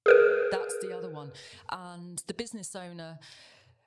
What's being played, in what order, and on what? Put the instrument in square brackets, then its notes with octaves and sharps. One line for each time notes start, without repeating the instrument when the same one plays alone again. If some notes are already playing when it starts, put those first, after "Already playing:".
[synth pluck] G#4 A#4 B4